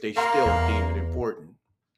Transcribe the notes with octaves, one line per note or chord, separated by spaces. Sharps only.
A#3 F5 A#5 C6
E2